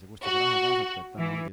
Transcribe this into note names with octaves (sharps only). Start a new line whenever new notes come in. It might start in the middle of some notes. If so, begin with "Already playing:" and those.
F#4
E3